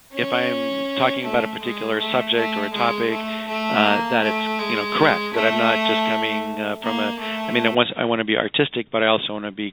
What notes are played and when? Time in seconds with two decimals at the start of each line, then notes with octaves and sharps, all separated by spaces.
0.12 C#4
1.24 A3
1.61 G#3
1.99 A3
2.36 A3
2.73 G#3
3.10 A3
3.48 A3
3.85 A#3
4.22 A3
4.59 G#3
5.34 A3
6.82 A#3
7.20 A3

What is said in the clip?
if I'm talking about a particular subject or a topic, uh, that it's you know correct. That I'm not just coming uh, from a. I mean, I want I want to be artistic, but I also want to be